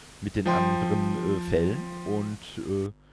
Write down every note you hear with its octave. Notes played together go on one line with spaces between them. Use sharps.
F3 G5 C6